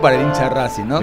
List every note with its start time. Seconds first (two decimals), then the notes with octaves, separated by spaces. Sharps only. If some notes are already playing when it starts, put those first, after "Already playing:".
Already playing: A4
0.12 A2 F3 A3 D4 F4